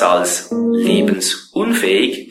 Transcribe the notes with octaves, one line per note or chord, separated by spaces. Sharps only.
A#3
F#3
G#3